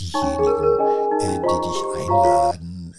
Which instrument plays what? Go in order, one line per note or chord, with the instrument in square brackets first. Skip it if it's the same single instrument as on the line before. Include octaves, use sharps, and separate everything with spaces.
[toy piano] D#4 [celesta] C#5 G#5 C#6
[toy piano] C#4
G#4
A#4
A#4
[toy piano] C#4 [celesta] G#4 D#5 G#5
[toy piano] D#4
C#4
[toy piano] F4 [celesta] C5 D#5 A#5 C#6
[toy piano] G4
[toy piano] F4 [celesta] C#5 F5 A#5 C#6
[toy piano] F4